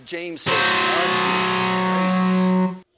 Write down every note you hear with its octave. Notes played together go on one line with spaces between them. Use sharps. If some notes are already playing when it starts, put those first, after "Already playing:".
F#3 C5